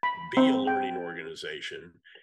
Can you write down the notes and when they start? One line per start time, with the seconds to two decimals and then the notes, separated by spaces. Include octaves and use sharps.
0.03 B5
0.37 C4
0.67 G5